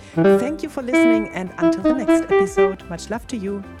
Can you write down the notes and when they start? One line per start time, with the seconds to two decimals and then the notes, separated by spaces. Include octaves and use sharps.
0.17 E3
0.24 G3
0.93 E4
1.62 E4
1.85 D#4
2.08 E4
2.31 G4
2.57 G4